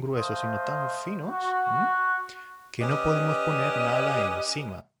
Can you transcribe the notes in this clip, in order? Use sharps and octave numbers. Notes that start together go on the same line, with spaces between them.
A3 C5 D#5 F5
F#4
C#4 G4 B4 D5 D#5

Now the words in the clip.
gruesos, sino tan finos, que no podemos poner nada encima.